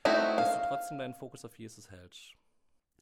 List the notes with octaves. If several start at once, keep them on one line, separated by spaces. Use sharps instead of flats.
A3 C4 D#4 E4 F#4
F5